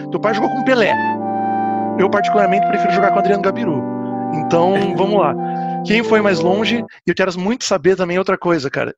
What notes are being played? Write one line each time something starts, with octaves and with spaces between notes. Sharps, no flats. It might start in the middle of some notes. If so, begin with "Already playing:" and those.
Already playing: D3 G3 C4
G5
A2 G3 D4 F4 A5
G5
F3 B3 F4 F5
B2 G3 D4
G5
F3 B3 F4
G5
A2 E3 G3 A4
B4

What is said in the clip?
Teu pai jogou com Pelé. Eu, particularmente, prefiro jogar com Adriano Gabiru. Então, vamos lá quem foi mais longe, e eu quero muito saber também outra coisa, cara.